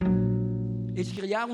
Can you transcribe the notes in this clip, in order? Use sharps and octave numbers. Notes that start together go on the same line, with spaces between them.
A#1 F#3